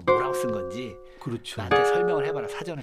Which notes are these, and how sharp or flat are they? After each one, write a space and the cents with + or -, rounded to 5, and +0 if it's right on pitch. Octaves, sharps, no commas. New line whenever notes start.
F#4 -20 C5 +0 D6 -25
G#4 +0 D5 -10 F#5 -35